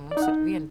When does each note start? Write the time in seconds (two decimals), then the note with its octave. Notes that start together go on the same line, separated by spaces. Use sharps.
0.11 D5
0.17 D#4
0.22 F#5
0.28 D#4